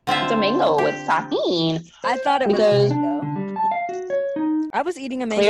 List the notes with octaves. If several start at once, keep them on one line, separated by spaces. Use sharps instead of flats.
D3 C4 F4 E5
G4
C5
G5
F#4
C3
D4
D3
G3
A5
F5
F#4
C#5
D#4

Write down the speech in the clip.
it's a mango with Tajín. I thought it Because- was a mango. I was eating a mango.